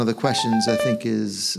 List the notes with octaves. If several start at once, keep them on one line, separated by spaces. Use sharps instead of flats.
G5
A5
G5
D5
D5